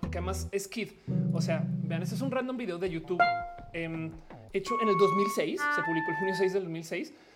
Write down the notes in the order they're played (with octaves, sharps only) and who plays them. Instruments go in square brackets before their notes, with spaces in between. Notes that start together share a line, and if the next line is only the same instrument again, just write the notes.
[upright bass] E2
[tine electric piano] C3 D#3 E3 F#3
[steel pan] F5
[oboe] C#6
D4
A5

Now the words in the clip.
Porque además es Kid. O sea, vean, este es un random video de YouTube em, hecho en el 2006. Se publicó el junio 6 del 2006